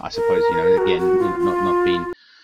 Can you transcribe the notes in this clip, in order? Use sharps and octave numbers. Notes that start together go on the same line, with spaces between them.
A#4
F#4
F#4
F4
F4